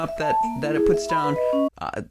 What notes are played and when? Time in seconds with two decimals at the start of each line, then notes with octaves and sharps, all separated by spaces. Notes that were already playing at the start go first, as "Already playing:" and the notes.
0.08 E5
0.22 A5
0.43 A#3
0.63 E4
0.75 G#4
0.94 E5
1.09 B5
1.24 B4
1.36 D#5
1.53 C#4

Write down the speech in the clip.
up that, that it puts down, uh,